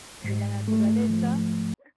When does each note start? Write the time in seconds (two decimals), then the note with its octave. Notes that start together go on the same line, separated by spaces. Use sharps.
0.24 G#2
0.68 A3
1.10 F3